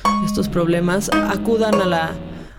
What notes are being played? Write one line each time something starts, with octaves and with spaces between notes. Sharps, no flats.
G#3 C#6
D3 F#3
F2 G#3 D#4
F2 D#3 C#5